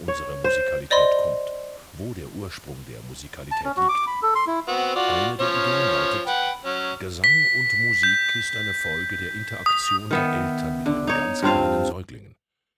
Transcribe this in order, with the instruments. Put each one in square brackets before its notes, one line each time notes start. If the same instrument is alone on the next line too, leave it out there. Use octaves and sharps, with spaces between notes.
[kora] C#5
C5
[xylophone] C5 D5 D#5 B5 C6
[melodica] A5
C#4
F#4
D6
B5
A4
C6
E4
[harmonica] B3 C4 F#4
F4 F#4 D5
F3 C#4 C#5
B4 F#5 G5
F#3 C#4
[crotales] B6
G6
D#6
[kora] D#3 B3 E5
D3
D#4 C#5
G2 C4 F4 F5